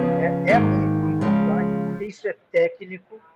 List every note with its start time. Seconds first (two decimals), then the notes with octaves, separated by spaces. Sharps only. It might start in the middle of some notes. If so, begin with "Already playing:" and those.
Already playing: C#3 F3 B3
0.49 G#2 D#3 A#3
1.21 C#3 F3 G#3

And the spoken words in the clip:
é, é muito importante, porque isso é técnico,